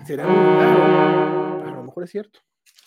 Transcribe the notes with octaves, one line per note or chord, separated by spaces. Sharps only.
D#3 F#3